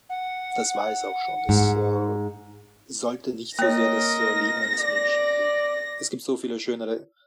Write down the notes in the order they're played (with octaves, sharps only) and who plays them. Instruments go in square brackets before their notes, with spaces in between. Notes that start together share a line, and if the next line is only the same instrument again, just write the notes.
[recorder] F#5
[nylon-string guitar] G#2
[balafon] A#3 C#5 [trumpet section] A#4 D#5 [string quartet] A#6
[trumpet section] D5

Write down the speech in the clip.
Das war es auch schon. Es äh, sollte nicht so sehr das äh, Leben eines Menschen prägen. Es gibt so viele schönere